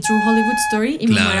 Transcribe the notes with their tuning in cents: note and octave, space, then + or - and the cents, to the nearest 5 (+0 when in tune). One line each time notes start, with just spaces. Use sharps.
G#5 +35